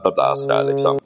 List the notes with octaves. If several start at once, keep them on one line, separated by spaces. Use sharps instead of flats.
C#3